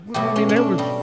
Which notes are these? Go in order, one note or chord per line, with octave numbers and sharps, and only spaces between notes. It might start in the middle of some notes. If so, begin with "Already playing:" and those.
B2 F#3 A3 G4
C#4
C#4
D4
B2 G3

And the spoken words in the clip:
i mean there was